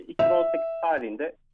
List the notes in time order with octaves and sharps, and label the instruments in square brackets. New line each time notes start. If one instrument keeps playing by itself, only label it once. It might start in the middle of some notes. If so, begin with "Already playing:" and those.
[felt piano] E5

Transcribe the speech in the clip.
2018 tarihinde